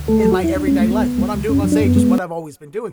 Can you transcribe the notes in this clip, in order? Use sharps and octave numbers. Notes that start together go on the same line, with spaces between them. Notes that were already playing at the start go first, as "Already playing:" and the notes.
Already playing: D2
A3 A4
A4
F#3
F#4
E2 E4
D2 D4
C#4
G#3
A3
D2 B3
C#2
G#3
C#2
F#2 C#4
D4
F#3
D4
F#2 B3
G#3 B3